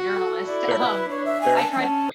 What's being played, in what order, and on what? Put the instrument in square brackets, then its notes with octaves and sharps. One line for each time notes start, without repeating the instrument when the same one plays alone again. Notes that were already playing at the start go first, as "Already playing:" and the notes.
Already playing: [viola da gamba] F#4
[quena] A4
[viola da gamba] E4 [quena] D5
[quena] B4
[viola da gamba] D4 [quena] C#5
[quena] E5
G#5
A5
[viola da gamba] C#4 [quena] A5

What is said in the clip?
journalist. Fair. Um, Fair. I try to make